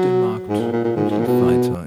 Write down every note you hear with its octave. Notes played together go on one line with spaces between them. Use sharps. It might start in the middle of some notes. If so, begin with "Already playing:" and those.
Already playing: F#3
G#2
A#2
A#2
A#2
G#2
G#2
A#2
B2